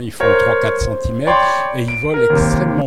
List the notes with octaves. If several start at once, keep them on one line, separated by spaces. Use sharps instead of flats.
A#4 C5 C#5
C5
C#5 D5 G5 B5 C6
D7
A#4
D#2 C3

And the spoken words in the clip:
ils font 3-4 cm et ils volent extrêmement